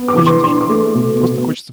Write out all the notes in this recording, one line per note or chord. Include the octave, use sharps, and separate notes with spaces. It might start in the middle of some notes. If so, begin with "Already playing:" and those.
Already playing: B3
D6
E3
C6
D4 C6
D6
A3
B2
B2